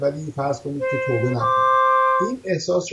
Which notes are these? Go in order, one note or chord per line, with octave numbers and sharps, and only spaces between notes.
C5
C5 D6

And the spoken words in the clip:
ولی فرض کنید که توبه نکنه. این احساس